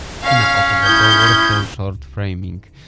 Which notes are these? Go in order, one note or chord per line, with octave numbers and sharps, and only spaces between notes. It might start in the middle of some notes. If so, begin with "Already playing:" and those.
C#4 F5
E4 D#6 G6 G#6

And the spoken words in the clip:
kina ofowego Warsaw Short Framing.